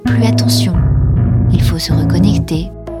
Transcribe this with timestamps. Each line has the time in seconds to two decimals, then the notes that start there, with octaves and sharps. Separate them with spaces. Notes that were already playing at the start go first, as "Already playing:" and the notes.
0.06 A2 B3
0.74 G1 C2
1.16 F#1 B1 A#2
1.90 D#1 A2 E3 C#4